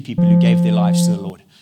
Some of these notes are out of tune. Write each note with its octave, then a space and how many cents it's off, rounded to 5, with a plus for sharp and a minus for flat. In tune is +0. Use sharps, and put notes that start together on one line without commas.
F3 -10